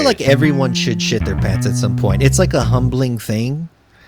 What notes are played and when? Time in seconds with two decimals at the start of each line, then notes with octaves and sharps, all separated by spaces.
0.27 B2
0.44 F3
1.20 D2
1.38 A#1
1.54 B2
2.09 C2
2.62 A#1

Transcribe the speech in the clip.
feel like everyone should shit their pants at some point. It's like a humbling thing.